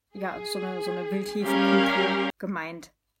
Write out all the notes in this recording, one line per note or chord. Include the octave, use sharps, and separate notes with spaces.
G#4
G3 C#4 G4 A#4 F5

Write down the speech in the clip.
ja so eine so eine Wildhefekultur gemeint